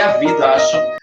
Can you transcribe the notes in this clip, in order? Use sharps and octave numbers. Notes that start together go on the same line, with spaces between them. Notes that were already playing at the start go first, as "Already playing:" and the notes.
Already playing: D5
D#5
A#4
E5
D#5
D#5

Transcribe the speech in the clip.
a vida, eu acho,